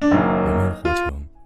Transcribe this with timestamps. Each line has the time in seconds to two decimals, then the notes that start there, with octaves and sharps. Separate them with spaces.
0.02 D4
0.11 F#1 F#2 D#3 F#3 A#3 D#4
0.85 F4